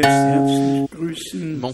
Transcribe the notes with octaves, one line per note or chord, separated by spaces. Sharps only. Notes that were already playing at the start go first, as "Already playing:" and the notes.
C#3 F#5